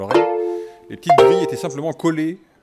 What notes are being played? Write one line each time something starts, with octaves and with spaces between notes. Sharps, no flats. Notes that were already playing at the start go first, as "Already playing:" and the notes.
C5
F4 A4 A#4 D5
F5
G4 A#4 C5 E5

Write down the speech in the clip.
l'oreille, les petites grilles étaient simplement collées